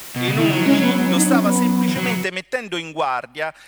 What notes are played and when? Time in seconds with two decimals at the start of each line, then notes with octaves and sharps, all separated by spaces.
0.16 B2
0.28 C#3
0.38 D#3 E4
0.51 F#3
0.65 G#3 C#4
0.78 F#3 B3
0.91 C#4
1.05 C#4
1.18 D#4
1.31 C#4
1.44 B3
1.88 E3
1.97 F#3